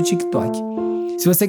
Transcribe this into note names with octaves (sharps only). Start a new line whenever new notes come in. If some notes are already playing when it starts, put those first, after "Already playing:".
Already playing: F4
A3
F4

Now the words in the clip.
TikTok. Se você